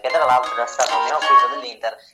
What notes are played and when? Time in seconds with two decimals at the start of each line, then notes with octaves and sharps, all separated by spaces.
0.10 C6
0.43 C#5 D#6
0.89 F4 G4 A#4 B5
1.22 C#5 D#5 G#5 C#6
1.39 D#5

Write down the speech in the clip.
che tra l'altro era stato un neoacquisto dell'Inter